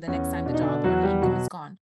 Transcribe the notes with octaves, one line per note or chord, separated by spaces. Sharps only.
E2 C#4
B2 D4
D#4
D3 D4
E2 F#3 F#4
G3 G4
B2 F#3 F#4
F#4